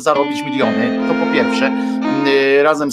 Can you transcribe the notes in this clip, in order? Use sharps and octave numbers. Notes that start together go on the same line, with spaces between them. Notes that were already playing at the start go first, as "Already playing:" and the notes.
D4
A3 C4 D#5
F4 A#4
D#4 F4